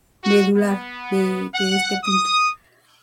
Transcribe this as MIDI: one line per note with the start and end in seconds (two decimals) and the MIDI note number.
0.22 0.45 66
0.55 1.45 59
1.53 1.97 78
2.03 2.48 87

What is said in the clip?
medular de, este punto?